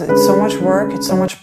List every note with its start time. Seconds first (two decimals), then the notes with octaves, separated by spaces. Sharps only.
0.09 D3 G#3 C#4 B4
0.60 D3 G#3 C#4
1.09 D3 F#3 C#5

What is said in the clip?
it's so much work, it's so much